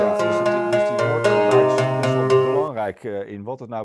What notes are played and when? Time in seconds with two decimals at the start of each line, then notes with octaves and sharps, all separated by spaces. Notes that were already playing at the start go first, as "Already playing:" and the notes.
Already playing: G#3
0.19 F3
0.46 G#3
0.73 G#3
0.99 A#2
1.24 G#3 D#4
1.51 C3
1.78 C3
2.03 C3
2.30 C3